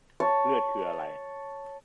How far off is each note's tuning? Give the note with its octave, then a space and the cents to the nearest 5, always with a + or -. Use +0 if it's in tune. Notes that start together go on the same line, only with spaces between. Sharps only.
C#5 +0 A5 +0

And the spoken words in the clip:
เลือดคืออะไร